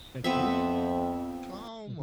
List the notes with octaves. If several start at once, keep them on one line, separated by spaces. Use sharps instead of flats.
F2 B3 C4 E5